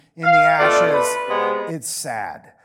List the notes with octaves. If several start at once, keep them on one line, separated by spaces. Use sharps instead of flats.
F5
B2 A3 D4 F4 D5
B4
C3 G#3 B3